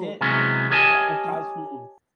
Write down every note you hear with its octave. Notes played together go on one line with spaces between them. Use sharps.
C3 E3 F#3 G#3 B3 C#4
G4 A#4 C#5 D#5 G#5 A5